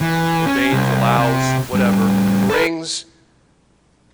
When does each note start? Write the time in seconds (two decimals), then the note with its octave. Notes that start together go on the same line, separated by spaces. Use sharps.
0.01 E3
0.46 C#4
0.72 C2
1.17 C3
1.74 A2 G3
2.50 A4 B4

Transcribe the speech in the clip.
ordains, allows, whatever, brings